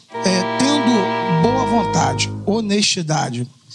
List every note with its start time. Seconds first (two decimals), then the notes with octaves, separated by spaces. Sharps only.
0.14 A#2 E4 G4 A#4
1.39 G#1